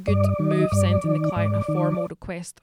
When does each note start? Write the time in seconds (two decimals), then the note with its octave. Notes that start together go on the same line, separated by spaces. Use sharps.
0.07 G2 D5
0.24 D#5
0.29 D5
0.39 D#3
0.51 D#5
0.72 G2 D5
1.04 D#3
1.36 G#2
1.68 D#3